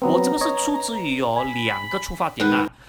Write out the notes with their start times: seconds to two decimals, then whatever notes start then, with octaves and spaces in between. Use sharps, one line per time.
0.02 F#3 B3 C4 B4 A#5
0.41 C#5 D#5
1.36 G#5 B5
2.40 D#3 G#3 B3 F#6